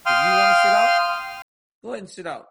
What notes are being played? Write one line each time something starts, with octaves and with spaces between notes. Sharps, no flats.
F5 G5 C6 D#6 F6